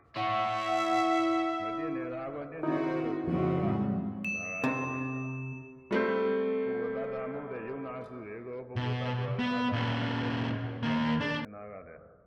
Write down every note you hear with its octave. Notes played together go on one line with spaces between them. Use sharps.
E4 C#5 E5 F#5
D#3 C4 D#4 E4 F#4
F2 C#3 C4 F#4
A2 G3 G#3
E7
C3
G3 A3 C4
B2
B3
A#2 C#4
D#2 A#3
D4